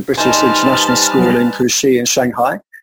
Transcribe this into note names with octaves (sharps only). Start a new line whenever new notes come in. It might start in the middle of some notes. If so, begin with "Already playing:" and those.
G3 D#4 B4 C5 D#5 G#5 A5 F6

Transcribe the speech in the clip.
British International School yeah. in Puxi in Shanghai.